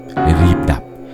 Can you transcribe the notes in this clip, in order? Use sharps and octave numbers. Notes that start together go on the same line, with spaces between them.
C#3 F#4
D#2
F4
C#3